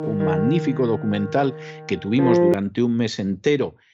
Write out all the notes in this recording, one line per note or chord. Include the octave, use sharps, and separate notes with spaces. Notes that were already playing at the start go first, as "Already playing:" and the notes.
Already playing: D#3
D#3
F3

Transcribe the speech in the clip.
un magnífico documental que tuvimos durante un mes entero